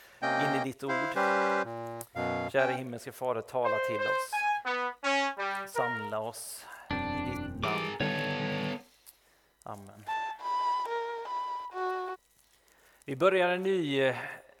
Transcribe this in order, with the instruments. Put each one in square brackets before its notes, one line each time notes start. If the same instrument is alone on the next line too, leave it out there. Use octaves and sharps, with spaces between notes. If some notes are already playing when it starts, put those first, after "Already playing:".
[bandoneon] C3 A#3 C#4 D#5 G5 G6
E4 C5 F5
G3 C#4 G4 B4 C5
A#2
F#2 B2 F5
C#4 G5
[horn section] C5
C5
G#5
B3
C#4
G3
A#4
[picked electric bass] E1 F#2 C4 [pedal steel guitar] D4
[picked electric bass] E3 G3 [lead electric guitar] G#4 A#4 [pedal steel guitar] D6
[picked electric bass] D3 D#3 G3 [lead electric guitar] B3 A4 [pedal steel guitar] C#5
[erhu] A5
B5
A#4
B5
F#4